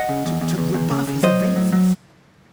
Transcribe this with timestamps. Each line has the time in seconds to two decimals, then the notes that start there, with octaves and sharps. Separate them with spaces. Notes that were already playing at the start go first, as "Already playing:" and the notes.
Already playing: D#5 F#5
0.09 C#3
0.26 E2
0.41 E2
0.58 E2
0.74 E2
0.91 C#3
1.07 C#3
1.23 F#3 C5 D#5
1.40 A2
1.56 F#3
1.72 F#3